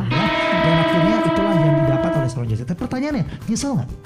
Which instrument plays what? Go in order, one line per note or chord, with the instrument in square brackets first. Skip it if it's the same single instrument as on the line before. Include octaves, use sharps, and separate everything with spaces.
[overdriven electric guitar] D#4 E4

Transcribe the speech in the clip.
gitu ya. Dan akhirnya itulah yang didapat oleh seorang Jose. Tapi pertanyaannya, nyesel nggak?